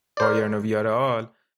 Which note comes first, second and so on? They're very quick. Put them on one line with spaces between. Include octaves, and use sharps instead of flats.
D5 C5 A#4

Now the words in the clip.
بایرن و ویارئال